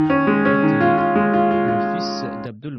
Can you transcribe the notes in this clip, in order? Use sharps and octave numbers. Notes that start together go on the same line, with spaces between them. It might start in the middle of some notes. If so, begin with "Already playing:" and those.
Already playing: D#3
C#4
G#3
C#4
D#3
F4
F4
G#3
F4
F4
F4